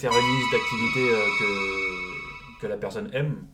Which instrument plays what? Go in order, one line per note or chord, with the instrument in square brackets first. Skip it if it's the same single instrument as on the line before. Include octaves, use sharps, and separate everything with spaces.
[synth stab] B5 [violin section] C#6 D#6 E6 [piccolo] C#7